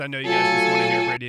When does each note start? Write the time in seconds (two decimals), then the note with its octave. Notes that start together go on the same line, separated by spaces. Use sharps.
0.25 F#3 A3 F4 A4 G#5